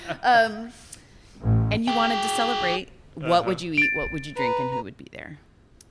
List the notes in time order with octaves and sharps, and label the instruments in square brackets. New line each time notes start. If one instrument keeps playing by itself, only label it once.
[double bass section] A1
[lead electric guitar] G#4 G5
[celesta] A6 D7
[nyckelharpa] B4 A#5